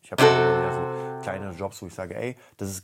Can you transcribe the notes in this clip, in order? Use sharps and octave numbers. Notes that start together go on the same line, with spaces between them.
C3 C4 D4 F#4 A4